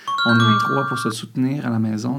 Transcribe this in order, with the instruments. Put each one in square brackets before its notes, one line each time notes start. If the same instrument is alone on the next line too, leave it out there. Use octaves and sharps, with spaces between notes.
[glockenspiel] C#6
F6
G6
D6